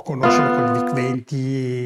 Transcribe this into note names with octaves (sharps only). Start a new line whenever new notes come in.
B3 F4